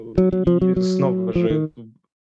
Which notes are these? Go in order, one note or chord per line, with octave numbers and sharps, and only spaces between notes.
F#3
F#3
F3
F#3
F#3
F3
D#3